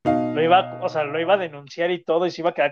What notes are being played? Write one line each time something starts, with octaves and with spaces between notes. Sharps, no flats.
B2 D#4 F5